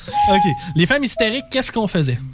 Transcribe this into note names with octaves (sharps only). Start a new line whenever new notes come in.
G#5
E5